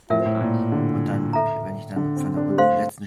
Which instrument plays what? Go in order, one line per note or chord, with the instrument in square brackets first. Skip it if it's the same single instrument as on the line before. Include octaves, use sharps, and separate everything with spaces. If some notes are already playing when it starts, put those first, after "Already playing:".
[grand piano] A2 [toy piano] F4 A#4 E5
[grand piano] A2
A#2
D3
[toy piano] A4 E5 A#5
[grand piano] D3
C4
D4
G3
[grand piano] A3 [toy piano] C5 F5 C6